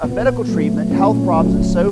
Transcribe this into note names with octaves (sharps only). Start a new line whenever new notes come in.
A#2 B3
F#3 A3
A#2 C#4
F#3 A3